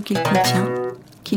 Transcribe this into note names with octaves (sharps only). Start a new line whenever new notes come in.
E3
D#3
F#3
B2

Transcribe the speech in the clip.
qu'il contient, qui